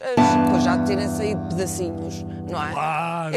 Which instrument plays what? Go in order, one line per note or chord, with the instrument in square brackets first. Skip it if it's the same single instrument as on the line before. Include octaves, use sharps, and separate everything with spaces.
[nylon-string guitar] E2 G2 B3 A5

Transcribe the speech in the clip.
as pois já terem saído pedacinhos, não é? Claro.